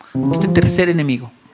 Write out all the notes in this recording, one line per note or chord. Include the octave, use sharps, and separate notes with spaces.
C3
C#3
E3
G3
F3